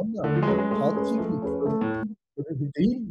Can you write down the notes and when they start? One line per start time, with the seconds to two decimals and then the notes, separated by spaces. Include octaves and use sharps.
0.23 D3 A3
0.35 F3
0.42 G#3
0.47 F#3 C#4 G#4 B4
0.58 G#3
0.71 G#3 A3
0.94 C#4 G#4 B4
1.18 F3 A3
1.42 C#4 G#4 B4
1.66 A3
1.81 A2